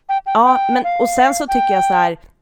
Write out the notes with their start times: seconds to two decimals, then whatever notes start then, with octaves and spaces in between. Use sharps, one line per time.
0.09 G5
0.26 G5
0.45 G5
0.84 F5
1.48 G5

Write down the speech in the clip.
ja, men och sen så tycker jag så här,